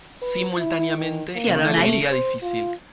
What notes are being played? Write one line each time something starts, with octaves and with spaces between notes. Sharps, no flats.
B4
E4
D#3
A#3
A3
C5
F4